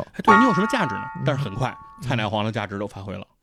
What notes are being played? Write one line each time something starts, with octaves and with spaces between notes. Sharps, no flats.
A5 C#6 D#6 F6 A#6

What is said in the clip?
哎，对你有什么价值呢？但是很快，蔡乃煌的价值都发挥了。